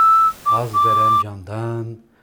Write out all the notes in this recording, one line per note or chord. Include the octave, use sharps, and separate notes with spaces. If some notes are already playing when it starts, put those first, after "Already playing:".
Already playing: E6
D6
D6